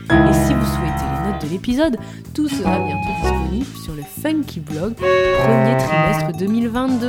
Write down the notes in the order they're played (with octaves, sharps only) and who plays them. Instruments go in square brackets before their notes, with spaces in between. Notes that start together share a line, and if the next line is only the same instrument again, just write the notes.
[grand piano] C#2 D#3 E3 E4 G#6
[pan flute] C#4
[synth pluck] G2 E3 F#3 [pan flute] G#5
[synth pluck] C2 F#4 A#5
[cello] F#4 C#5
C3
D#3